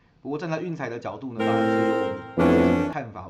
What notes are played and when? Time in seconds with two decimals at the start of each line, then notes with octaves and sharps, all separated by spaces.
1.38 A2 C4 A#4
2.38 F2 E3 A3 B3 C#4 D4